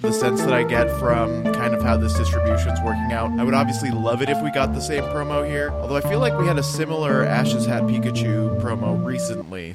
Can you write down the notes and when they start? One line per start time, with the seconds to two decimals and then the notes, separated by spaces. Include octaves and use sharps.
0.04 A3 A4
0.21 G4
0.39 E3 A4
0.56 A#4
0.74 C#2 D5
1.09 E3
1.45 A3 D5
1.80 E2
2.15 E2 C#5
2.33 D5
2.51 E2 E5
2.69 G5
2.87 A2 A5
3.21 A#3
3.57 A2 G5
3.92 A2
4.27 A3 F5
4.63 D2
4.98 D2 D5
5.33 D2
5.68 D2
6.04 D3
6.30 A#4
6.39 D3 C#5
6.74 D3
7.09 A3 D5
7.45 A#2
7.80 A3
8.15 A#2
8.51 G2
8.86 F3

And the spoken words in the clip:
the sense that I get from kind of how this distribution's working out. I would obviously love it if we got the same promo here, although I feel like we had a similar Ash's Hat Pikachu promo recently,